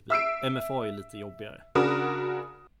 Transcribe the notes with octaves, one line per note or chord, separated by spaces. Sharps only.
E5 E6 C7 D7
C#3 D4 F#4 A#4 B5 D#6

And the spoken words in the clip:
förbi. MFA är lite jobbigare.